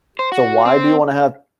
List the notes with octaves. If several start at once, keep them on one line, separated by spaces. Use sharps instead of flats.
C5
F#4
C4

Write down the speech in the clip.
So why do you want to have